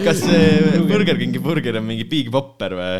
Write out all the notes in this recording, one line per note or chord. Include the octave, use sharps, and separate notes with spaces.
F3 G3 A3 A#3 D4 F#4